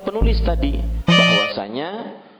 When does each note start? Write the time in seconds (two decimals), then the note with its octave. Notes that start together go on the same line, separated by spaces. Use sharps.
0.21 A1
1.08 F3 D5 D#5